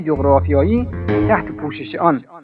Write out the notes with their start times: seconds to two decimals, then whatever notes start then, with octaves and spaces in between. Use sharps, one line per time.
0.16 F2
0.78 G2
0.92 F2
1.08 G#2
1.23 G#2